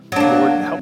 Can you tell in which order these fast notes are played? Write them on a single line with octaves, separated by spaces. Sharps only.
F#3 D4 A#3